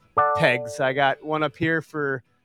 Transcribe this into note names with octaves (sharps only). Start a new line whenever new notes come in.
A4 D5 F#5